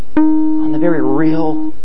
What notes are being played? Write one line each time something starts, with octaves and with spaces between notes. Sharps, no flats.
D#4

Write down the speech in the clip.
on the very real